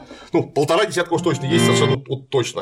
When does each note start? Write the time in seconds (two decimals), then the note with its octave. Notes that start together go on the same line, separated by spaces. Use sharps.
1.13 F3
1.50 A#2 E3 G4 C6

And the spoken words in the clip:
ну, полтора десятка уж точно есть, совершенно вот точно.